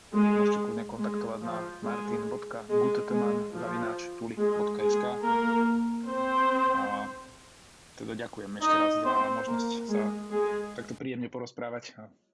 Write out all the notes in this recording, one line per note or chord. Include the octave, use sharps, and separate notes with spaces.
G#3
G#3
F3
G#3
G#3
G#3
F3
G#3
G#3 G#4
A#3 A#4
C4 C5
D#4 D#5
C4 C5
A#3 A#4
G#3 G#4
G#3 G#4